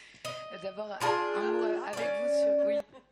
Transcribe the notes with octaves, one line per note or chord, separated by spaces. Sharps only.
D#5
D4 F4 G#4 A5
C#4 D5